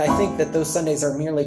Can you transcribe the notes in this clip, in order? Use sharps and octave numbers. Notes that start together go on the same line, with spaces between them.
D2 C4 E4 F5 B5 C#6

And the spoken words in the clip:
I think that those Sundays are merely